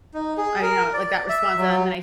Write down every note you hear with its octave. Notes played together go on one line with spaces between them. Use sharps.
D#4
G#4
A#4
D5
E5
F#3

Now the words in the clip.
I mean, you know, like that response, and then I